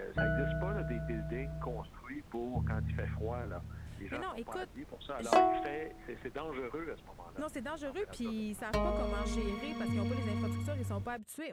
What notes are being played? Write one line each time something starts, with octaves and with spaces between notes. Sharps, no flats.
B1 D#3 E5 F#6
D#2 A2
E4 F#4
G#1 G#3 A#3 C#6
G2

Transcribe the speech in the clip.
Ça n'existe pas là, des buildings construits pour quand il fait froid. Là. Les gens non, sont écoute, pas pour ça. Alors, il fait, c'est, dangereux à ce moment-là. Non, c'est dangereux, puis ils savent pas comment gérer parce qu'ils n'ont pas les infrastructures, ils sont pas habitués.